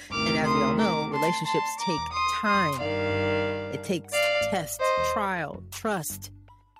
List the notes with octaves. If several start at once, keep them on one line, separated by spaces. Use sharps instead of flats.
D2 C3 D#3 D6 F6
C6 D#6
A#5 D6
A5 C6
A5 C6
A#5 D6
C6 D#6
C6 D#6
G2 D#3 D5 F5
D5 F5
C5 D#5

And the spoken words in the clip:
And as we all know, relationships take time. It takes test, trial, trust.